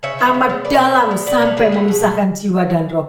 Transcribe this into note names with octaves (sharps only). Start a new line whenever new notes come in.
C#3 C#5 E5
E3 G#3
C#3
G#3
B2 B4 D5
A3
A2
G#3
B2 B4 D5
F#3 A3
D3 G#4 B4
F#3 A3
B2
A3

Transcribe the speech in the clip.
amat dalam sampai memisahkan jiwa dan roh.